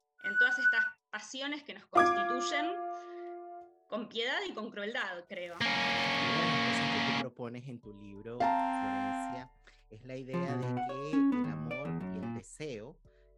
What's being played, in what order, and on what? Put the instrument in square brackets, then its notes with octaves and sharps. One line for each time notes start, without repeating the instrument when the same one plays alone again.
[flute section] F#6
[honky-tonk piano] F4 D6 G#6
[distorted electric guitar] A#3 C#4
[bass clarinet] C4 [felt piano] F5 A5 A#5
[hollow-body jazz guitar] F3
B2
B2
F#5
C#5
C#4
B3
D#2
D5
E2
F#2
A#2